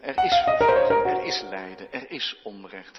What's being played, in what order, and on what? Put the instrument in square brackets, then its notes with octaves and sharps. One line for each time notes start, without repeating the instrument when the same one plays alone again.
[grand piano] F#5
F5
D#5
A#4
C5
C#5
A#4
F#4